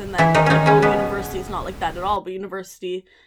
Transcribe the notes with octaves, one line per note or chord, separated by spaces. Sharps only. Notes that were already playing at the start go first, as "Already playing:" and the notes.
E3 E4
D#3 D#4
D#3 C#4 D#4
C#3 C#4
B2 B3